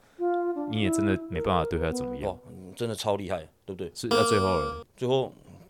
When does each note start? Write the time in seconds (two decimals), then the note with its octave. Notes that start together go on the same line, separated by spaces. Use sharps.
0.19 F4
0.55 D4
0.81 E4
1.33 A#4
1.74 A#4
1.90 B3
4.11 A#3